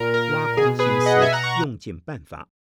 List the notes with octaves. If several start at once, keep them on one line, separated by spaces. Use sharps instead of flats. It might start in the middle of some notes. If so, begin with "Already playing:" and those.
Already playing: A#2 A#4
A#4
B2 G#4
G#4 B4
D#5 F#5
B2 E5 G#5
F#5 A#5
A#5 C#6